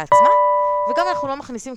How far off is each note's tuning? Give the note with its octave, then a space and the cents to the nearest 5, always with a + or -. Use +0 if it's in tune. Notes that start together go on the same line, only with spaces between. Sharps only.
D5 +0 B5 +0